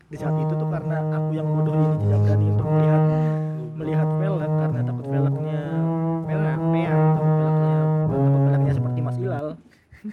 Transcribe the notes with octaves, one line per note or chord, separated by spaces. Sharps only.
D#3
D#3
D#3
D#3
G#2
D#3
D#3
D#3
B2
C#3
D#3
E3
D#3
E3
D#3
D#3
C#3
B2